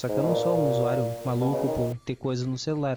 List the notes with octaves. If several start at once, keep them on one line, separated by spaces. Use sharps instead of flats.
G#2
B2
A#2
B2
C#3
D#3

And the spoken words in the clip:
Só que eu não sou um usuário maluco por ter coisas no celular.